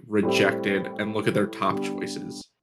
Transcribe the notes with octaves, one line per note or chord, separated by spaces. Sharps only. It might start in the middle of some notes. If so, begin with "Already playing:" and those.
A2 G3 C4 E4
D3 G3 B3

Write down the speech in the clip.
rejected and look at their top choices.